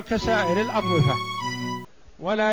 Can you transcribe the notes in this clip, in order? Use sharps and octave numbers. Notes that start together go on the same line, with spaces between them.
A2 F#3 B5
A2 F#3 C#6
B2 F#3 B5